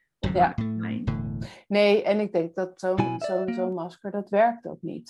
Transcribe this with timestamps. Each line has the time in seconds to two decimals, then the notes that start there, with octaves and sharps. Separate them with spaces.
0.24 G#1 F2 C#3 F#3
0.58 A2 A3
1.07 E1 A2 D3
2.99 B2 F#3 E4 F#4 G#5
3.22 D5 E5
3.48 A#3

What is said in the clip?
Op ja. termijn. Nee, en ik denk dat zo'n zo'n zo'n masker, dat werkt ook niet.